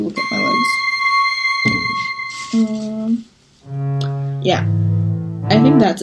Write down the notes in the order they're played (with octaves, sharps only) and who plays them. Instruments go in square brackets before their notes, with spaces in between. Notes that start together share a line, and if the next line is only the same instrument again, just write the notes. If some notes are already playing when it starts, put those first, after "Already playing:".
[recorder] C#6 [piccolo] C7
[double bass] C#3
G#2 E3
A2
D3 E4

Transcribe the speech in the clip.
look at my legs. Um, yeah, I think that's